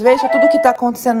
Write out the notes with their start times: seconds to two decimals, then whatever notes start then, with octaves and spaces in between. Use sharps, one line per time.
0.06 A#5
0.12 B5
0.18 A5
0.23 G5
0.29 E5